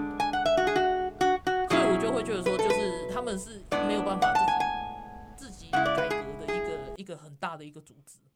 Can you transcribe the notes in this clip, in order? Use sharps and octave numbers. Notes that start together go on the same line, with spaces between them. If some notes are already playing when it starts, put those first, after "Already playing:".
Already playing: D3 G#3 D4
G#5
F#5
E5
F#4
G#4
F#4
F#4
F#4
B2 F#3 C#4 E4 G#4
B4
A4
B4
A2 G#3 B3 D4 D5
F#5
A5
G#5
G#5
C#3 G#3 E4 F#5
D5
B4
G#4
G#4